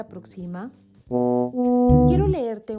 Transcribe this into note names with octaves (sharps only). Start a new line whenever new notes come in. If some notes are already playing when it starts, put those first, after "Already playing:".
B2
B3
D2 D3 D#3